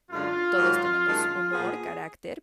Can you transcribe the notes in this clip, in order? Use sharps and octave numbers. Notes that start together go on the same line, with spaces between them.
F#2 D3 G#3 D4 F4
G#2 D#3 F#3
F#2 D#3 G#3 D4
A#2 F3 B3 G#4